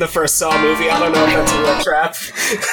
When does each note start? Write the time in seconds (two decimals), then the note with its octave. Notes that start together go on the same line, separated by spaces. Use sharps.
0.51 A3 F4 G4 D5 F5
0.91 D4 D#4
1.14 A#2 D#3 B3 C#4 D#4 F#4
1.46 A3 A#3 F4 E5
1.64 B3 D#4 F#4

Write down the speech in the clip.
the first Saw movie. I don't know if that's a real trap.